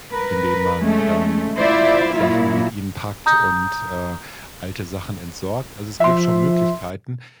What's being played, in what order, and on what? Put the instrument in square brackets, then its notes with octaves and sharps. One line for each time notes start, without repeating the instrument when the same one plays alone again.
[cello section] A#4 B4
G#3 A3 C#4
E4 F4 C5 D5 E5
A#2 F#3 E4 F4
[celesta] A#5 D#6 G6
[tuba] F3 [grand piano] E5 C6